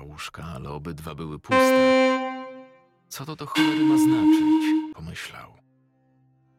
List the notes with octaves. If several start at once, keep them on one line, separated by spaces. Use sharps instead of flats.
C4
D#4